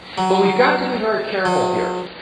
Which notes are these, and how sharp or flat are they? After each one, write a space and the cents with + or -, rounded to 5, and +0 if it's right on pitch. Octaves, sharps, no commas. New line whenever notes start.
F#3 +15
F#3 -40